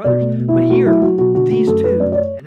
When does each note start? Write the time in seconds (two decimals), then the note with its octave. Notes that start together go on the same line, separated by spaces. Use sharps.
0.04 B2 D5
0.21 A3
0.38 B2
0.48 E4
0.54 B2
0.70 A3 F#4
0.86 F#3 E4
1.02 F#3 F#4
1.18 B2 F#4
1.35 D3 F#4
1.51 A3 F#4
1.67 F#2 A4
1.84 A3 B4
2.00 F#2 D5
2.12 D5
2.16 C#5